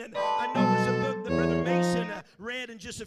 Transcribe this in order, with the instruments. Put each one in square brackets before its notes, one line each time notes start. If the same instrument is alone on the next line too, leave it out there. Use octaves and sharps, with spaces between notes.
[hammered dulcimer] G#3 G4 A4 [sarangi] B4 [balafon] D5
[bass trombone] B2 [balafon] F#3 G3 B3 [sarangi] A4 [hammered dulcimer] A5
[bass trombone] E2 [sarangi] C#5
[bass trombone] F3 [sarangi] D#4